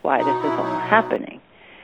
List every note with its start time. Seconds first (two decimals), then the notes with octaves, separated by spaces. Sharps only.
0.17 B2 D#4
0.39 B2 E4
0.61 F#3 D#4
0.84 B2